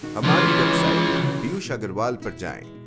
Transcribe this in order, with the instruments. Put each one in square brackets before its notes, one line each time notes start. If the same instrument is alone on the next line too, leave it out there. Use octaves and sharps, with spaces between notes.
[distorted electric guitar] C#3 F4 [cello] E3